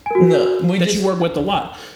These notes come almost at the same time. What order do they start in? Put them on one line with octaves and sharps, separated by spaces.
G#5 A#4 F#4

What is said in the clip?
No, we that just you work with a lot.